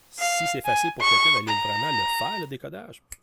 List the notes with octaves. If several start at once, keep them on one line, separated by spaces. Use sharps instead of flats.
F5
G#5
C#6
A#5